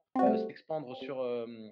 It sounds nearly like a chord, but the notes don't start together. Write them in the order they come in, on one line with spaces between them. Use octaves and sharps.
C4 F#4 G3 A3